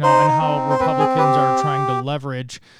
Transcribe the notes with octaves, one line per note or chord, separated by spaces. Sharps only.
D#4 C5
C4
C5
C4 B4
G#4
G4 B4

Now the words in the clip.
know, and how Republicans are trying to leverage